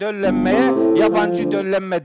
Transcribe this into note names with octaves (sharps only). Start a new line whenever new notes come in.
G1
C3
A2
F3
D2